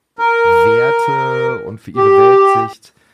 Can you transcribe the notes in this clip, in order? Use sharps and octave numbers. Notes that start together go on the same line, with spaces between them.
A#4
G4